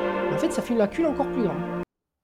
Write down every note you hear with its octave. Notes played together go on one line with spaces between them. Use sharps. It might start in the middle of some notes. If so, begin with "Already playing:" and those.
Already playing: G3 A#3 D4 F4 C5
F3 A#3 D4 F4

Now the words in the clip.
en fait, ça fait une lacune encore plus grande.